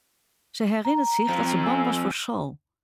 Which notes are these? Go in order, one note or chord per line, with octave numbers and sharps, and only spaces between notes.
A#5
F3 C4
G#5 E6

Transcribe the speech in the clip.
Ze herinnert zich dat ze bang was voor Saul